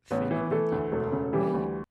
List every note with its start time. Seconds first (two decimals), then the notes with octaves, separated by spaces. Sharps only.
0.11 A1 B3 B4
0.31 E3
0.51 E3 A3 A4
0.72 D2
0.92 E1 A3 A4
1.12 C#3
1.33 E3 G3 G4
1.53 D2